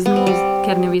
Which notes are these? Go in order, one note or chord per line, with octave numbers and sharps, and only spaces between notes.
B3
C4
G3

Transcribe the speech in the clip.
z njo, ker ne ve